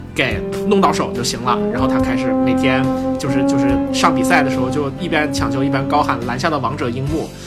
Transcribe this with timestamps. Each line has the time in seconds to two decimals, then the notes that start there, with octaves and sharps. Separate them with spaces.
0.24 G3
1.45 G#3
1.76 C4
2.06 C4
3.28 C#4
3.88 C4
5.10 C#4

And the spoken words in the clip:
给弄到手就行了。然后他开始每天就是就是上比赛的时候就一边抢球一边高喊篮下的王者樱木。